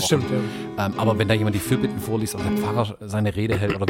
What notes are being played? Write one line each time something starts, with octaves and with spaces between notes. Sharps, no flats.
G4
C3 E3 G#3 F#4
C3 E3 G#3 F4
F4
E4
D#4
C3 E3 G#3 D#4
F#4
G4
G#4
C3 E3 G#3 G#4
G#4